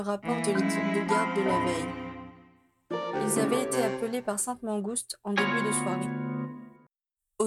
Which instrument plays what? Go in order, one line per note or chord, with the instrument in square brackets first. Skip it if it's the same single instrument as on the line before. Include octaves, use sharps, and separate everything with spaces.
[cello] E3 A#3
[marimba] F3 G3 C#4 [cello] G#3 E4
[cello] F3 C4 [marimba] A5 B5 F6
[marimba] D#2 A2 B5
[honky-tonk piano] F3 A#4 [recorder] D5
[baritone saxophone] D2 [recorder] G4 [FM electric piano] G5
[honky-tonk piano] C2 C#3 E4 [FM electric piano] C#4
[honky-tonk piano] A4 C#5 [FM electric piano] D6
[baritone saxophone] C3
[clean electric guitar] D2 B3 F4 F#4 C#5 G#5